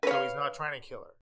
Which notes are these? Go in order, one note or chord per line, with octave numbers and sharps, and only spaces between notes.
B4 C#5 F5